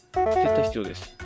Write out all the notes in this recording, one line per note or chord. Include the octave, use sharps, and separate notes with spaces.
F#4
A3
F#4
A3